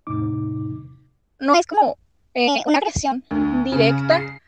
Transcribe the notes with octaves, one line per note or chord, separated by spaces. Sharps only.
E2 A2 C3 D#4 D6
D2
C#3
C7